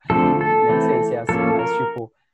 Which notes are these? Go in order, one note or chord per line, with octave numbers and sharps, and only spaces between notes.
D3 F3 A3 C4 A4
A4
E3 A3 C4
F3 A#3 C#4 A4
A#4